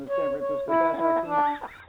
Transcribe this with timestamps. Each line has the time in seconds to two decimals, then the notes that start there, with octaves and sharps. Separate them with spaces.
0.09 C#5
0.40 C#5
0.69 E4
0.99 E4
1.28 D4